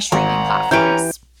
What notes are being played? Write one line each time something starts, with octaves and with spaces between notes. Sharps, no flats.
G#1 A#4 F#5 A#5
E3 C#4 G4 B4 A#5 G6 D7